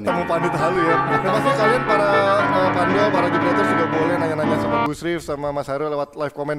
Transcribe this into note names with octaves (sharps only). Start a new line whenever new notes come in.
D2 A#3
C#3 E3
A#3
D2 G4
G4
C#3 E3 A4
G4
D2 A4
C#5
C#3 E3
C#5
D2 A4
C#3 E3 A4
A1 A4
G4
G2 D3 G3 C#4 F4
E4
A1 A#3
A3
G2 D3 G3 C#4
A3
A1 A#3
A3
G2 D3 G3 C#4
A3
A1
G2 D3 G3 C#4
A1
A2 E3 G3 D4
A#3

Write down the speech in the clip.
ketemu itu. pandit halu ya dan pastinya kalian para eh, pandol para jebreters juga boleh nanya-nanya sama Gusri sama Mas Haryo lewat live comment